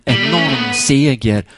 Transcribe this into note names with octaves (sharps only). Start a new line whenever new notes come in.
G3
A3
C#4
A3
B3